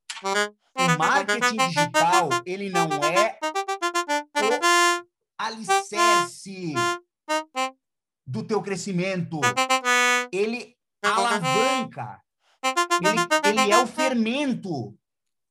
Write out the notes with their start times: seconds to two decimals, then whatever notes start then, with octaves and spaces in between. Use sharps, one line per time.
0.24 G3
0.34 G#3
0.78 C4
0.88 B3
1.02 B3
1.15 G3
1.28 G#3
1.42 B3
1.59 C4
1.77 D4
1.95 D#4
2.12 F4
2.31 F4
2.75 G4
2.91 G4
3.02 F4
3.16 F4
3.42 D#4
3.55 G4
3.68 G4
3.82 F4
3.95 F4
4.09 D4
4.36 D4
4.42 C4
4.50 D4
4.62 F4
5.69 G4
5.96 F4
6.76 F4
7.29 D#4
7.56 C4
9.43 B3
9.57 C4
9.70 C4
9.83 B3
11.04 G#3
11.17 G3
11.30 G#3
11.43 C4
12.64 C4
12.77 F4
12.91 F4
13.04 D#4
13.17 F4
13.31 D#4
13.43 D4
13.57 C4
13.71 F4
13.98 D#4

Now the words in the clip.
o marketing digital ele não é o alicerce do teu crescimento. Ele alavanca. Ele, ele é o fermento.